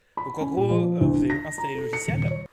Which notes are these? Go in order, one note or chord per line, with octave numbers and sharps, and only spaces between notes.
B5
C#4
A#2
F3
D2
D4
A#6
A#5
A4
C#7
D#1
C#5